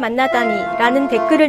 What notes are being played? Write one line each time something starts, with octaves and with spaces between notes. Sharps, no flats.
E5
F4 F5
E3
A3
F4
F4
A3